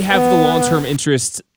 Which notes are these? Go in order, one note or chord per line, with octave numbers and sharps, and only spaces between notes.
B3